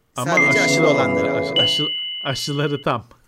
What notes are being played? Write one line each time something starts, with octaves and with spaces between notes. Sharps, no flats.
C#3 E3 B3 C7
F7 F#7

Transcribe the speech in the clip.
sadece aşılı, olanları onlar, alıyorlar. Aşı, aşıları tam.